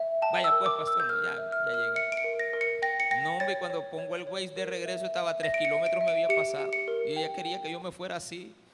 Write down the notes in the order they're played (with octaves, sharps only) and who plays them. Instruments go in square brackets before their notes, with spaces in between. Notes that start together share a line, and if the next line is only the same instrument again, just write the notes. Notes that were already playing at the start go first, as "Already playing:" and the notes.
Already playing: [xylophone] E5
G5 A5
E6
A#4
D6
A#4
E6
G6
A#4 F6
E5
F6
A#4
F6
E5 C#7
D7
C#7
A#4
A#6
A#4
C#7
G5 A#6
C#7
G5 A#6
C#5 A6
C#5
C#5
C#5
A#4
E5
E5
E5 A#6
D7
C#7
E5
D7
E5
D7
G4 C#7
G4
C#7
A#4
G5
G5